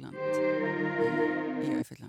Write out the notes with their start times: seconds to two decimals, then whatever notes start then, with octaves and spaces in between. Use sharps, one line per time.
0.14 D#3 G3 D#4 G4 C5
0.61 F4 A#4
1.07 D#3 C4 D#4